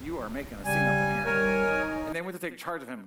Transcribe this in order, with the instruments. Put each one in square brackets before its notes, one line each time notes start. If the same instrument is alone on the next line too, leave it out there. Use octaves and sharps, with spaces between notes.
[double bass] C#3 [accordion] G3 G#5
[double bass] D#3 G3 [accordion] A#4 C#5 G#5
[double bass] D#4